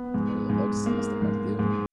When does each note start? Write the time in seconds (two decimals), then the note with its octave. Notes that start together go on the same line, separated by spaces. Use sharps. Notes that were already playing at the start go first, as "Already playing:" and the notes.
Already playing: B3
0.14 G#2
0.49 G#2
0.86 A#3
1.22 G#2
1.59 G#2